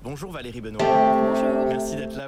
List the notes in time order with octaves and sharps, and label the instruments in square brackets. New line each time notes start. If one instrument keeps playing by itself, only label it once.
[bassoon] C3 [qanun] A3 G4